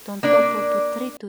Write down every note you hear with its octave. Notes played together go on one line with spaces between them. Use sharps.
A#3 D4 D5